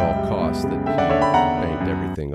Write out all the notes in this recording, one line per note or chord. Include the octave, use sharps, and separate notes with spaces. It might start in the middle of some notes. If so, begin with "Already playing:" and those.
Already playing: C#2 F#2 E5 G5
G3
B3
C#3
D3 E5 G5
D5 F#5
D3 C#5 E5
G5 B5
E2 F#5 A#5
B3
F#2